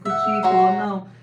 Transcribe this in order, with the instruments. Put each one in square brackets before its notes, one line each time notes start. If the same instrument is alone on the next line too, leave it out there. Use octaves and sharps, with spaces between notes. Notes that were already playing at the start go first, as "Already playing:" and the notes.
[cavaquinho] E5 F#5
F#4 C#5 A#5 C6